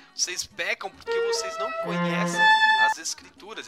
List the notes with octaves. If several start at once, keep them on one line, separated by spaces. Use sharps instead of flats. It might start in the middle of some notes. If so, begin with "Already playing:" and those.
A#4
E5
F3
A5